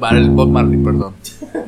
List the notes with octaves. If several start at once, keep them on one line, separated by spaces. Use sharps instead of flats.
E2 D3 A3 C#4 F4